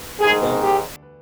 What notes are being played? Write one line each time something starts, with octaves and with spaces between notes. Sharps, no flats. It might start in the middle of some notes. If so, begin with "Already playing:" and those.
G#2 D#3 G#3 G#4
G4